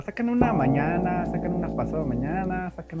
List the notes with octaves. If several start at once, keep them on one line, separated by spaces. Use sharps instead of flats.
A1 D#3 A#3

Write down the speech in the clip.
sacan una mañana, sacan una pasado mañana, sacan